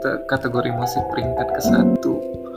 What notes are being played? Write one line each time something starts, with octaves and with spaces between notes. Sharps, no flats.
E5 F#5
F5 G5
F#5 G#5
F#5 G#5
F#5 G#5
F#5 G#5
E5 F#5
D#2 C#3 F#3 B3 E5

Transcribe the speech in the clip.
kategori musik peringkat ke satu.